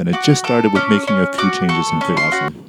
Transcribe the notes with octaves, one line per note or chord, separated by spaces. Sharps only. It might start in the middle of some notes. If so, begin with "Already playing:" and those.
F#4 D6
A4 D6
C#4 D6
C#4
F#4 D6
A4 C#6
C#4
C6
F#4